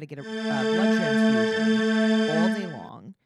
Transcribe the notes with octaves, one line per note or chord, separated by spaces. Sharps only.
A3 G6 A6